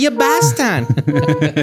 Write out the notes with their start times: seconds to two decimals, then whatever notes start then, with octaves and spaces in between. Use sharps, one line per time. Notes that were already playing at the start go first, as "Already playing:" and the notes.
0.18 A#4
1.12 B4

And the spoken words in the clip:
you bastan.